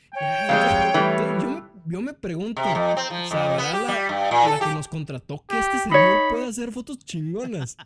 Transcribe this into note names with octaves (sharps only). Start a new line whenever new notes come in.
C#5 G5
F2 G3 G#3 F5
E3 G3 A3
C3
F2
C4
F3
F2
B3
G4
G3
G2
A#2
A4
G4
G4
D#4 C#5 B5